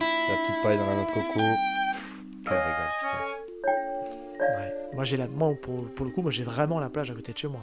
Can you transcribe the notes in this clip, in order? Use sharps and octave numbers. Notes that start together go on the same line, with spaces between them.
E4
G5
C#5 D#5 F5 G#5 E6
C#4
C#5 G5
C#5 D5 F5